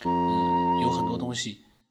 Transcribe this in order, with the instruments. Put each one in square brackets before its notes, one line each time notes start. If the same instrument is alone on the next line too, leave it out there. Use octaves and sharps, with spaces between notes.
[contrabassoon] F2 [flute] A#5